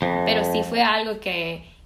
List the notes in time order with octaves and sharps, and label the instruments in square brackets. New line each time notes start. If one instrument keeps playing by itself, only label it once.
[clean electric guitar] F2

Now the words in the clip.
pero sí fue algo que,